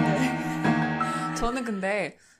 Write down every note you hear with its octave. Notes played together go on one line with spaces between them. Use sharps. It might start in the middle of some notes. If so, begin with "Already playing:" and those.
Already playing: E2 D#3 A#3
E2 D#3 A#3 G#6
G#6
E6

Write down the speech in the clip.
네. 저는 근데